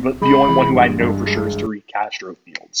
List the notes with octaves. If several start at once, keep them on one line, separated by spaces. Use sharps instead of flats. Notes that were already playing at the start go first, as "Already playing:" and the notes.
G#3 B5
E3
G2
G2
G#3